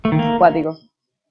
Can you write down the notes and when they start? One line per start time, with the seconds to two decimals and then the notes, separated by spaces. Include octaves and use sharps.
0.05 A3
0.12 D#3
0.19 A#3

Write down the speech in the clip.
cuático.